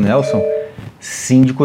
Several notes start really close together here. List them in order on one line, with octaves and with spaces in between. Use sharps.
D#5 D5 A4